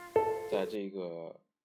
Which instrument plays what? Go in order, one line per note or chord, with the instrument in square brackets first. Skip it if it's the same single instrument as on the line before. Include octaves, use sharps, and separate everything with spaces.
[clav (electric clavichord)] A4